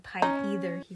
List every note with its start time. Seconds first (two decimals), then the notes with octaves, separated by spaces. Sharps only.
0.22 C#4 D#4